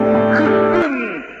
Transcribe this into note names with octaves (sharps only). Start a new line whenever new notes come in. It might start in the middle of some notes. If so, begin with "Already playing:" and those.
Already playing: A2 G3 A3 C4 D4 A4
A2
G3 D4 A4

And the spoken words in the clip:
kızgın